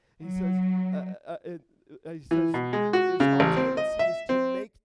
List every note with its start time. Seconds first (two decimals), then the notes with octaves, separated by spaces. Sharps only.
0.23 F#3
2.31 E3
2.54 B2
2.73 G#3
2.93 F#4
3.20 C#3
3.40 A1
3.57 C4
3.77 D#5
3.99 E5
4.29 C4